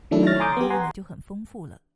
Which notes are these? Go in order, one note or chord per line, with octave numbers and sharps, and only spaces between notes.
D#3 F#3 A3 D4 E4 A4
C#5 F6 A6 A#6
G#5 A#5 C6 D6 D#6 G6
B3 G4
F#5 G#5 A#5 C6